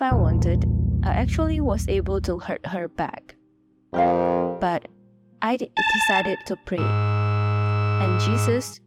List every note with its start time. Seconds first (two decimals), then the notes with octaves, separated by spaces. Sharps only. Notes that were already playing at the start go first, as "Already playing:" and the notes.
0.12 B1 E2 G2 A#2
3.94 F2 G4 A#4 F5
5.77 A5
6.78 G#2 E6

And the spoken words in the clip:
I wanted, I actually was able to hurt her back. But I decided to pray. And Jesus,